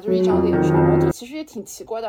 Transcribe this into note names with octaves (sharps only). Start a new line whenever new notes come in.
F#3
F2
D#3
F2